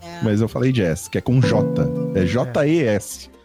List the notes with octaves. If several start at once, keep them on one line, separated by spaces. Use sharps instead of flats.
C#3 E3 A#3 C#4 B4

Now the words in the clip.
Mas eu falei jazz, que é com J. É J-E-S.